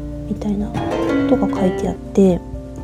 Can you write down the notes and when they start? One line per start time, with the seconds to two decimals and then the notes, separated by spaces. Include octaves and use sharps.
0.74 B1 G2 E3 G#5
0.91 E4 A4 A#4 C5 D#5
1.07 C#4 B4
1.56 G3